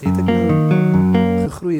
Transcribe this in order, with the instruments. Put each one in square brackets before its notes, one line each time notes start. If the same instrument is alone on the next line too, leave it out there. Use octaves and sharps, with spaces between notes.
[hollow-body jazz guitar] F#2
A#3
D#3
F#3
F#2
A#3